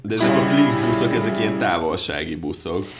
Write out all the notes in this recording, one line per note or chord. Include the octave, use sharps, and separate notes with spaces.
C#3 G3 E4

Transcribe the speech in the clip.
De ezek ha... a Flix buszok, ezek ilyen távolsági buszok.